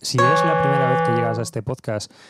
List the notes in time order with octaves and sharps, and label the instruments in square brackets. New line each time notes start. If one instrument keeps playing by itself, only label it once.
[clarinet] E3 [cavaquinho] C#5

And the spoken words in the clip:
Si es la primera vez que llegas a este podcast